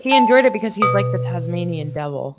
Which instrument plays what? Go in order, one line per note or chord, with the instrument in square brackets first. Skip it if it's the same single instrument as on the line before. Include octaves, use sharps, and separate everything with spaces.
[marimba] A5
B2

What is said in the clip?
He enjoyed it because he's like the Tasmanian devil.